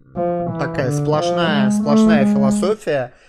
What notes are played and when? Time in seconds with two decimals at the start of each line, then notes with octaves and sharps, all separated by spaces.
0.17 F3
0.51 E3
0.84 D3
1.17 F3
1.51 G#3
1.84 A3
2.18 G#3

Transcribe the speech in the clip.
такая сплошная, сплошная философия.